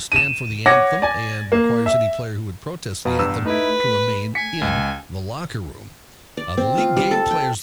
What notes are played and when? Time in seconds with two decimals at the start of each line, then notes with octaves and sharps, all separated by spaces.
0.12 D#7 E7
0.66 C#5 F#5 D6 A#6
1.02 D5 G#5
1.52 A#3
1.86 E5
3.05 B2 B4 F5 A#5
3.19 E2 G2 E6
3.45 A3 D#4 E4 B4
3.80 B6
4.35 G#5 B6 C#7
4.61 C#2
6.37 D5
6.57 C4
6.78 F4
6.97 G3
7.11 A4
7.31 G5